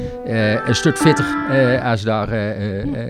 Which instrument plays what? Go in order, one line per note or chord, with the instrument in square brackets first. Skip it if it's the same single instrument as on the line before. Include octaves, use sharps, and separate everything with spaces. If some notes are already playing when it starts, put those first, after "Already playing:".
Already playing: [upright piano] B3
[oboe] G4
A4
G4
G4
[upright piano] D4 [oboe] E4
[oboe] F4
E4
F4
F4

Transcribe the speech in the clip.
eh, een stuk fitter eh, als daar eh, Hm.